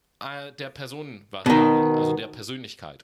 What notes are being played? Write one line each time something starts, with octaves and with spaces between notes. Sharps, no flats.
B2 D#3